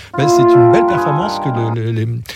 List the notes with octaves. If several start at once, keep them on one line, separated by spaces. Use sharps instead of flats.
F4
A#2 E4
F4
G3 A4
A#4
G2 B4
G#4
A4
D#3 G3 A#4
C3 G#4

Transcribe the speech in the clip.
ben, c'est une belle performance que le- le- les,